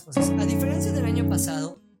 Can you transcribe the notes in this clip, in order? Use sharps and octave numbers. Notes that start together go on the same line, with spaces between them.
F#2 D#3 A3 C#4 C#5